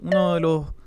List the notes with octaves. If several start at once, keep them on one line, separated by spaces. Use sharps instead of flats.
D5